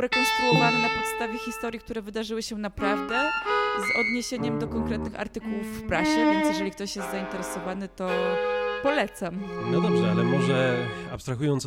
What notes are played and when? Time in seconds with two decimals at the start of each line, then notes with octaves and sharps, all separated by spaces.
0.13 A4 F6 G6 B6
0.52 D#3 E3 C4
2.79 C#4 G#4
3.11 A5 F6
3.44 G#4 B4
3.84 C7 C#7
4.36 D3
4.72 D#2
5.42 A3
5.94 D#4
6.98 G#2 C3
8.08 G#3 G#4 B4
8.84 D4 G#4
9.31 F3 G#4 G#5 C#6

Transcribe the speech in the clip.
rekonstruowane na podstawie historii, które wydarzyły się naprawdę, z odniesieniem do konkretnych artykułów w prasie, więc jeżeli ktoś jest zainteresowany, to polecam. No dobrze, ale może abstrahując